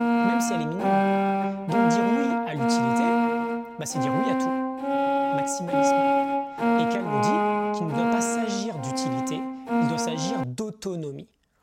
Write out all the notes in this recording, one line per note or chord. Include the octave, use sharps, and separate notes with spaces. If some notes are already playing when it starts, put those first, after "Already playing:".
Already playing: A#3
G3
A#3
A#3
C4
C#4
C#4
A#3
G#3
A#3
C4
A#3
C4